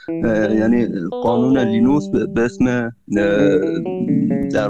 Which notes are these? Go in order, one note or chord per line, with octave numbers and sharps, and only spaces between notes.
E3
E3
G3
B3
B3
A3
A3
G3
E3
C#3
D3
E3
F#3
D3
C#3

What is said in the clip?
یعنی قانون لینوس به اسم در